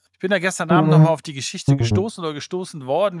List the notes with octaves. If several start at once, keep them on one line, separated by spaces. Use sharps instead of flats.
F3
D#3
C#3
A#2
G#2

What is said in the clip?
Ich bin da gestern Abend noch mal auf die Geschichte gestoßen oder gestoßen worden.